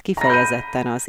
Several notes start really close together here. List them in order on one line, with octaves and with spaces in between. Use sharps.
A#5 A#6 B5 G6 D#7